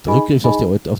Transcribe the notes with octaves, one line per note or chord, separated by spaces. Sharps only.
D#4 G#4 D#5 G#5 B5
D#4 G#4 D#5 G#5 B5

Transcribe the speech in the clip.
Rückgriffs auf die, alte, auf